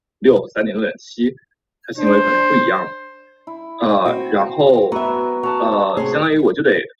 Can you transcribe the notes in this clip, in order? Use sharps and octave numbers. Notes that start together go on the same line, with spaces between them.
D4 C5
E4
C4 F#4
F#3 B3 E5
F#4 A5 A#5
C3 G#4 C5 C#5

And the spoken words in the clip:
六、三点六点七，它行为可能是不一样的，呃，然后，呃，相当于我就得